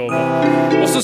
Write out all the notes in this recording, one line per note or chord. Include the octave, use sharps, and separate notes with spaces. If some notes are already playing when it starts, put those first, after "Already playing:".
C3 E3 D#6 D#7
D4 F4
D#4 F#4 A4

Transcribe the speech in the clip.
lover. Og så